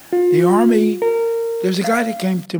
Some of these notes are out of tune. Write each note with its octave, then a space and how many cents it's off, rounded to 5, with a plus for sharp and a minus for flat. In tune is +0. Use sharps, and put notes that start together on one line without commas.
F4 +30
A#4 -20
F5 -30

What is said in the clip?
The Army, there's a guy that came to